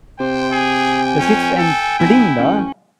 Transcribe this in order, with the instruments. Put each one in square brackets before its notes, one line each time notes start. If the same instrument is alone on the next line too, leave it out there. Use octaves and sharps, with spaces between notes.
[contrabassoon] C3 [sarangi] C5 [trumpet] G5
[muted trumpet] G#4 [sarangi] G#5
[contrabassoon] F2 [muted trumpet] C#4
[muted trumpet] A4
[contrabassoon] B1 [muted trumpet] E4
[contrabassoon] A1 [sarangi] C#4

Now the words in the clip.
Da sitzt ein Blinder